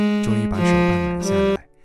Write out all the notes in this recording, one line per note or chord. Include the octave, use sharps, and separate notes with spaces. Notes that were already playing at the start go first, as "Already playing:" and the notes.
Already playing: G#3
F3
G3